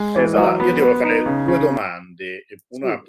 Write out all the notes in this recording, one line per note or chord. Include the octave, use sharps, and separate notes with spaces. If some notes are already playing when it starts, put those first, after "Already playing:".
Already playing: G#3
E3
F#3
B3
B3
D#4
C#3
C#3